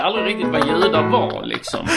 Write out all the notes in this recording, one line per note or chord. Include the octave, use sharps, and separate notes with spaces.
A3 B4 D#5
B2 G#4 B4
A4 C#5
A3 G#4 B4
A4 C#5
A2 F#4 A4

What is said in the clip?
aldrig riktigt vad judar var liksom.